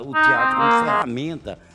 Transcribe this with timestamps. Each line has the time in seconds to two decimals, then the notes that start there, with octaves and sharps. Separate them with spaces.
0.14 D#4
0.36 C4
0.58 A#3
0.87 G#3